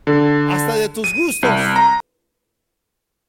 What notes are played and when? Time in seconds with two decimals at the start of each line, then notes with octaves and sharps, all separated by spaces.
0.07 D3
1.04 D#7
1.43 C2
1.76 A#5